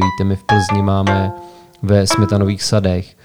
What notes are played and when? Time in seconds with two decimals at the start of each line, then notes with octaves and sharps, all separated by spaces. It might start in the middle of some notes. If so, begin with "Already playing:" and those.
0.02 B5
0.49 G#5
0.69 D4
1.07 F3
2.10 E4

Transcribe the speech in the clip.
Víte, my v Plzni máme ve Smetanových sadech,